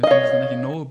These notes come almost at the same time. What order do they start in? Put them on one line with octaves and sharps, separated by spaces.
D#5 F5 C#5